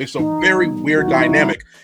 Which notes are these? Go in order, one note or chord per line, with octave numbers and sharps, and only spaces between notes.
E3 D#4
G3
B3
E3 F#4
E4
D#4
E4
G3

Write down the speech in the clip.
It's a very weird dynamic.